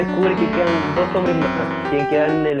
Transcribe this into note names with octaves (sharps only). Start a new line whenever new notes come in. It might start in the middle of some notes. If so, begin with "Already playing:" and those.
Already playing: F#3
D4
E2
A3
F#2
F#2
F#3
E2
E2
C4
F#2
E3
F#2
G4
G4
D4
F#4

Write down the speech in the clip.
descubre que quedan dos hombres más que quedan en el